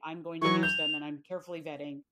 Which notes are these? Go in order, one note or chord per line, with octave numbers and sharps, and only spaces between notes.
E3 F#3 C#6
G6 F7